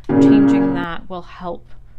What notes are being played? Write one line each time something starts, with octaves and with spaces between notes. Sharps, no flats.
A#2 C#3